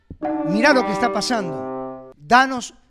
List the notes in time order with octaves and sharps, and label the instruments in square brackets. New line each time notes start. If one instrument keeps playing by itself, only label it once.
[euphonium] D4 [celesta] D#4 F#5
[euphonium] G3
C3